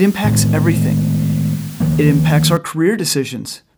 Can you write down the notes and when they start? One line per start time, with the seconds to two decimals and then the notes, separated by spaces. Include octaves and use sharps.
0.24 A2 D#3 G#3 B3
1.80 D2 D#3 F3 A#3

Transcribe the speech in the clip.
impacts everything. It impacts our career decisions.